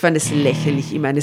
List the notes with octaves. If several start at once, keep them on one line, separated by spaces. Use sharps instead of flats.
A#2 D#3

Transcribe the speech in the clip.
fand es lächerlich, ihm eine